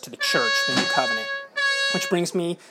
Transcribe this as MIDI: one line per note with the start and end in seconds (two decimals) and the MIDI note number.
0.22 1.42 73
1.56 2.08 73